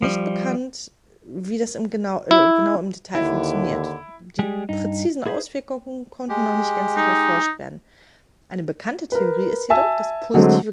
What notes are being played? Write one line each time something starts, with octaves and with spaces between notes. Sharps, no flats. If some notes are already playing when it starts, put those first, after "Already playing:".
F3 G3
E4
D#2 D3 E4
G3 G#3 G4 G#4
G2 D#4
E4 G#4 A4 B4 C5
G#3 G4
D#4
A#4 B4
E5 G#5 A5 E6
D3 F#3 G#3 A3 C4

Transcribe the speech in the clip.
nicht bekannt, wie das im genau, äh, genau im Detail funktioniert. Die präzisen Auswirkungen konnten noch nicht gänzlich erforscht werden. Eine bekannte Theorie ist jedoch, dass positive